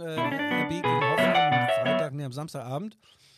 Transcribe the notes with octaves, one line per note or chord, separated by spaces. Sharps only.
B2 E4
D4
C#4
D4
F#3 B3
B2 G#4 B4
A4 C#5
F#3 B3 C#5 E5
D5 F#5
B2 D5 F#5
C#5 E5
F#3 B3 C#5 E5